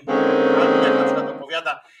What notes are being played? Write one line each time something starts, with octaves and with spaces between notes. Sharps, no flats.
D3 D#3 G#3 A#3 C4 C#4